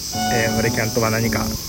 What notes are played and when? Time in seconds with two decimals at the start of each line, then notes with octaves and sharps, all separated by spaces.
0.15 A2 F#5
0.31 G2
0.46 A2
0.63 B2
1.01 G2
1.22 A2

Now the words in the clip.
えー、俺キャンとは何か